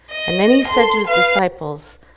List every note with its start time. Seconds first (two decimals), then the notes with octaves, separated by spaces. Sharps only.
0.11 D#5
0.68 A4 C6
1.07 B4 F5